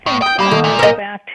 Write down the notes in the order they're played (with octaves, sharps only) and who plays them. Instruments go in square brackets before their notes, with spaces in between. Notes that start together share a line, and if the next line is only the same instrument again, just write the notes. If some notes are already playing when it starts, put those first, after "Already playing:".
[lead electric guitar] A2
[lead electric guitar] G5 [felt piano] D#6 G6
[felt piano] G3 B5 E7 [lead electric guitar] A#3
[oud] D#3 [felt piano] A4
[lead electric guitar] A#2
[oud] A#4 D#5